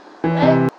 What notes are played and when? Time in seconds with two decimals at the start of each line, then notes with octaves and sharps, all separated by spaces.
0.24 E3
0.42 C3